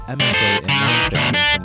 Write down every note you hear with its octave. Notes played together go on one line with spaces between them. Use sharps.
G#3 D5
A4 C5
C#3
E3 D#4
D2 B2
D4